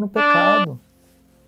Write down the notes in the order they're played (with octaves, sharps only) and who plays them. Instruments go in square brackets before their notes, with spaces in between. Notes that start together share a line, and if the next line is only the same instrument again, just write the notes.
[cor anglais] D4